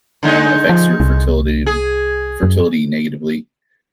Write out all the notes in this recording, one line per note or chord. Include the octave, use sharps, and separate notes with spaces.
D3 G#3 D#4
F3
C2
G#4
F#2